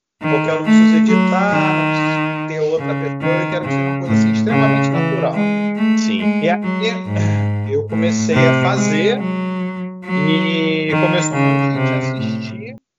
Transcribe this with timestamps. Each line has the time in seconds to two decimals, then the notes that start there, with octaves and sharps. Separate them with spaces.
0.22 D#3
0.65 A3
1.08 F#3
1.51 D#3
2.78 C#3
3.21 D#3
3.63 C#3
4.06 A2
4.49 C#3
4.92 E3
5.34 G#3
5.77 A3
6.19 G#3
6.63 F#3
7.05 G#2
7.90 A2
8.33 C3
8.76 G#3
9.19 F#3
10.04 F#3
10.90 D#3
11.32 C#3
11.75 C3
12.17 A2